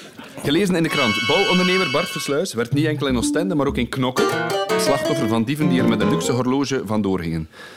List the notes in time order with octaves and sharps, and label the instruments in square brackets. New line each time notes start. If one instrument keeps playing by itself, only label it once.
[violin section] C#6 E6 F#6 G6
[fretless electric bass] C3
C2
D4
C#2
[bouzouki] A#3 F4 G4
A#2 E3
G4 D5
F#3 A3 D#4 E4
D#4
E4
[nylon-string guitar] F3 G3 F4
A2 F3 D4
E2 E3 G#3 A#3 G#4 B4
C4 A#4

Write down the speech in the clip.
Gelezen in de krant. Bouwondernemer Bart Versluis werd niet enkel in Oostende, maar ook in Knokke slachtoffer van dieven die er met een luxe horloge vandoor gingen.